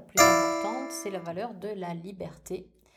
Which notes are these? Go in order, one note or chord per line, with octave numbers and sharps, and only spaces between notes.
E4 D5 F5